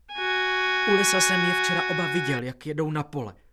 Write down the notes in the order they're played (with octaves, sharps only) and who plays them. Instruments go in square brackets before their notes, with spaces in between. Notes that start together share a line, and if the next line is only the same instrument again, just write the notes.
[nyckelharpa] F#4 G#5